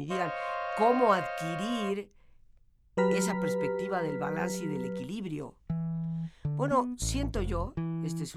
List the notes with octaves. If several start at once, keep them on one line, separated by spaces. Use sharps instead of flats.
C5 C#5 D#5 F5 C6 C#6
F#3 G4 B4 A#5 F6 B6
E3
D3
B3
A1
F1
E3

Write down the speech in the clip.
y digan, ¿cómo adquirir esa perspectiva del balance y del equilibrio? Bueno, siento yo, esta es